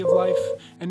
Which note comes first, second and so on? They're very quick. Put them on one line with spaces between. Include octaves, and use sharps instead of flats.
C5 A#4 C#5